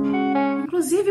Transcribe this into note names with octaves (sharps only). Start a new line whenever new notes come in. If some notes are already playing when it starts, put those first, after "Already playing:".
Already playing: C#3 G#3 C#4
F#4
C#4